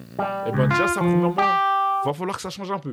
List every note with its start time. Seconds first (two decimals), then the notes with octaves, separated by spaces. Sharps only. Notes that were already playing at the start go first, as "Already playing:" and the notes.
0.19 G3
0.54 C#2
0.71 F4
1.01 F3
1.38 G4